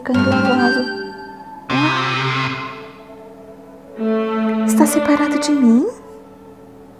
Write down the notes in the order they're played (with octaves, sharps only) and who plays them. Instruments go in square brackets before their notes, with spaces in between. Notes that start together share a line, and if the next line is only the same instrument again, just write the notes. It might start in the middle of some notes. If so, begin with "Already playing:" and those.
[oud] G2 A3 [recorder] F6
[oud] C4
G4
[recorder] G6
[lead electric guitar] C3
[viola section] A3
D4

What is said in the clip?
caindo no vaso. Uau! Está separado de mim?